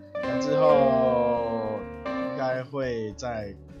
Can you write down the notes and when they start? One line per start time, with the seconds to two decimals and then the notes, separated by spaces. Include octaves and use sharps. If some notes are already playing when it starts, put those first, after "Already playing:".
0.15 D5
0.23 C4 C5
0.69 A#3
2.05 C4 D5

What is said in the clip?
看之后应该会在